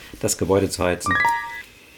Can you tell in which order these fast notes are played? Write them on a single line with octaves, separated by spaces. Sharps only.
D6 A#6 G#6 B6 A#5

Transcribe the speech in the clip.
das Gebäude zu heizen.